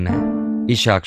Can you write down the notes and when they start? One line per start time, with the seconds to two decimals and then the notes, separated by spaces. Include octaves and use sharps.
0.09 A#3
0.12 D4
0.16 A3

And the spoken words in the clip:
নেয়। ইশাক